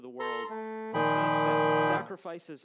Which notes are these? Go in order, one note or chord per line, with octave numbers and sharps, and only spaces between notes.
A4 A#5 C6
A3
A#2 D#3 F3 G#4 G5 B5